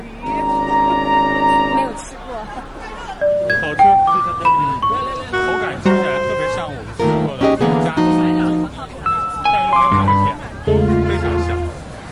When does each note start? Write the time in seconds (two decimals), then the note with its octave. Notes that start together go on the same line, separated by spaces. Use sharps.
0.22 G#1 C#4 D5 A#5
3.21 D5
3.50 G#6
3.79 G5
4.07 D6
4.45 B5
4.83 C#6
5.33 F#4
5.85 G3 F#4 C5 A#5
7.00 D#3 A3 A#3 F4 A#4
7.41 C#4 D#4 G4 G#4 D#5
7.61 D3 E3 A#3 B3 G#4
7.97 F3 A#3 D#4 F#4
9.06 E6
9.45 G#5
9.73 C6 D6
9.92 G2
10.08 B5
10.67 E2 C#3 G#3 A3 F4